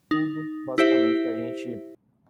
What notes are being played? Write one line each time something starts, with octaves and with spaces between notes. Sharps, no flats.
D#4
E4 G4 C5 E5